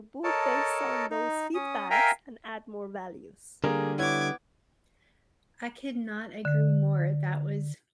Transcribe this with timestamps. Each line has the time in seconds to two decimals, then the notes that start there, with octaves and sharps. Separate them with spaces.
0.24 A4 A#4 C#5 D#5 A5
1.11 D#4
1.55 C#4 D#6
1.90 A#4 E5 F5 G5 G#5 A#5
3.64 D3 G3 A#3 G#4 A#4
3.98 B3 E4 C#5 D6 G#6
6.45 D3